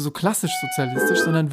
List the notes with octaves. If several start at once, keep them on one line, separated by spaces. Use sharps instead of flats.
F#5
A3 B3 G#4 G6
E4 D#6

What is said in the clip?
so klassisch sozialistisch, sondern